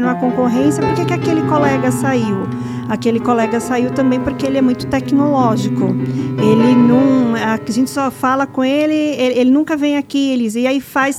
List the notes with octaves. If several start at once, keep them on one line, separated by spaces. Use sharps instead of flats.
F3 F4
G#3
G#4
F3
G#4
C3
C3 A4
C3
C3 G#4
C3
F4
A3 G#4
B2
A3
A3
B2
B2
B2
B2
G#3 G#4
G#3 A4
G#4
B3 F4
C3 G#4
C5
B3 B4
G#3
G#3
G#3
C3
B3
C3
C3
B3
C3
C3
C3
D3 B4
G#3 A4
B4
D3
D5
G#3